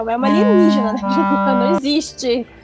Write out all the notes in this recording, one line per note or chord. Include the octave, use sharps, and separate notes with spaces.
G#3
G3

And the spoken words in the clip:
uma alienígena, né? Não existe.